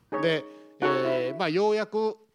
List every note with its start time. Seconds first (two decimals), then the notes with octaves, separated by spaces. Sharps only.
0.12 D#4 G#4 C#5
0.82 D#4 F#4 A4 C#5 F#5
1.05 E4 E5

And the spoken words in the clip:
で、えーまあ、ようやく